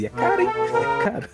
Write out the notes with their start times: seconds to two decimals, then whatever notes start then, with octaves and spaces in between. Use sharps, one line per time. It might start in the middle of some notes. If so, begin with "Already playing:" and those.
0.11 B2
0.18 A#4
0.32 B2
0.46 A4
0.53 B2
0.73 C#3 A#4